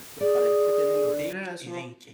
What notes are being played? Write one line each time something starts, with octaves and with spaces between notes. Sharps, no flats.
G#4 D5